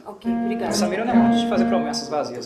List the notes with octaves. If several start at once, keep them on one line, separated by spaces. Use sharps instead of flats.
A#3
G#3
A#3
A#3